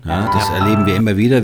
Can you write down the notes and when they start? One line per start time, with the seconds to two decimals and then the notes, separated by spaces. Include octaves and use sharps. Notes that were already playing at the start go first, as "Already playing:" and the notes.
0.10 G2 G5
0.27 B5
0.35 G2 A5
0.61 C3 E6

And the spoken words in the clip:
Ja, das ja. erleben wir immer wieder.